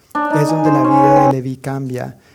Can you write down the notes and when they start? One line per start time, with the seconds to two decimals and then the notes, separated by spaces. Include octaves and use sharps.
0.15 D4
0.30 D#4
0.49 G#5
0.65 C5
0.84 C#4
1.04 B4
1.16 C4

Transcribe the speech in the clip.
es donde la vida de Leví cambia.